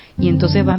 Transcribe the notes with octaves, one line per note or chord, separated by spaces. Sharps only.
F#2 D3 C4
C4
D4
C4